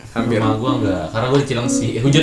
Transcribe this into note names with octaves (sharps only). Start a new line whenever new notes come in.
A#3 C4
C#4 D#4
C#4 D#4
B3 C#4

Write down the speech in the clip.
hampir. Rumah gua enggak, karena gua di Cilengsi. Hujan